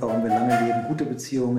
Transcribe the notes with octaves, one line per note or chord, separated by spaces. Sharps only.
E5
F#5
F5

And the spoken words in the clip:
warum wir lange leben. Gute Beziehungen,